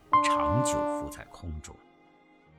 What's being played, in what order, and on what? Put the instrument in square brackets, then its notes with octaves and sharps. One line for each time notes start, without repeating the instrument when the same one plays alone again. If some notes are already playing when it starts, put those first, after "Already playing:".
[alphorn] D4 [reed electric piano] C6